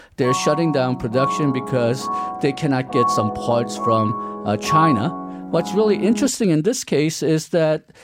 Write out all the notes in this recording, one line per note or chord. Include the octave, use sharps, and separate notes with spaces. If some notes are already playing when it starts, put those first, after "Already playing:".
F#3 E4 C#5
G#2 G#3 C#4 E4
B2 B3 F#4
G#2 E3 B3 F#4
G#3 E4 G#4 C#5
F#2 E3 C#4 F#4
G#2 G#3 E4 G#4